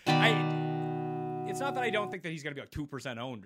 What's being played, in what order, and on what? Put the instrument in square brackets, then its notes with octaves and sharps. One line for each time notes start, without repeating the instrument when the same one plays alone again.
[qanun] B2 D#3 D5 B5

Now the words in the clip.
I it's not that I don't think that he's going to be like two percent owned